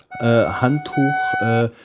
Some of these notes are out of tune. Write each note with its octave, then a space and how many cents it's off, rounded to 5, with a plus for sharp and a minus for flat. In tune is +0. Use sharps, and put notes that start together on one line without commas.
F#5 +0
F#5 +25